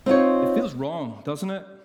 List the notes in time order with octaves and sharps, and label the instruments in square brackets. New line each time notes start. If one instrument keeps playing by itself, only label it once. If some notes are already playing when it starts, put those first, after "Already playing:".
[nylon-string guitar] C4 D#4 F4 C#5